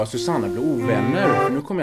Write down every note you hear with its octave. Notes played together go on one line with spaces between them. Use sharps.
F4
C3 C4
D3 G4 B4